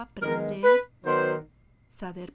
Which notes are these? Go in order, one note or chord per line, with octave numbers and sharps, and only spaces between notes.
D#3 G#3 B3 A#4
B4
D#3 F#3 B3 C5